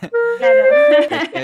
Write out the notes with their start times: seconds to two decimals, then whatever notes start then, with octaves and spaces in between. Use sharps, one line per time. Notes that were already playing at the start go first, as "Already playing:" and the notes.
0.14 A#4
0.42 C5
0.63 C5
0.71 D5
0.93 D5